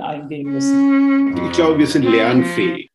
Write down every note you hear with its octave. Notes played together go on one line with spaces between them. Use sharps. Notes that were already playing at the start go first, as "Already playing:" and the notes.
C#4
F2
C4
F3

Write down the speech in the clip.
eingehen müssen? Ich glaube, wir sind lernfähig.